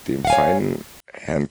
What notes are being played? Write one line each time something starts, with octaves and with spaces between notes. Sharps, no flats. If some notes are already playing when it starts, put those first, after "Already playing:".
C#5 F5 F#5 G#5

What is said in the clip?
dem feinen Herrn